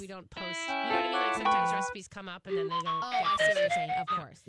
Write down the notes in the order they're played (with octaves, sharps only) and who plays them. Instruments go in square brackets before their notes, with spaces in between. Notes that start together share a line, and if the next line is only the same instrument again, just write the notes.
[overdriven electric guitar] E4
[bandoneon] C#4 G5
[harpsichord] F4 A4
[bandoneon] C#5 F#5 D6
[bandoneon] B4 [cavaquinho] G5 B5 C#6
[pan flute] G4
C6
C#6
F#5
D6
D#5
D5
F5
F#5
D#6